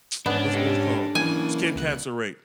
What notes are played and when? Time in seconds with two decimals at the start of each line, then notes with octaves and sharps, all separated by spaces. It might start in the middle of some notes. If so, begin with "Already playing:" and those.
0.26 G#2 B3 C#4 D4
0.53 D#4 G4 A4
1.15 F#2 C#3 E3 A#3 G#5
1.76 C#2 F#6